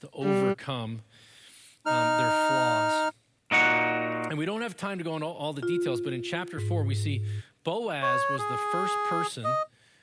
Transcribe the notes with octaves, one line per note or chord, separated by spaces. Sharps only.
G3
D#4 F6
A#2 D#4 F#4 F#5
F4
G#2
C#5
G#4
D#5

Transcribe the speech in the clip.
to overcome um, their flaws. And we don't have time to go into all, the details, but in chapter four, we see Boaz was the first person